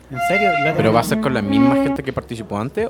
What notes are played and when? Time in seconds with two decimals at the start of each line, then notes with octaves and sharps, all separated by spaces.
0.18 F5
0.73 D#3
1.08 A3
1.46 C#4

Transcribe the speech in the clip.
¿En serio? ¿Y va a tener ¿Pero va a ser con la misma gente que participó antes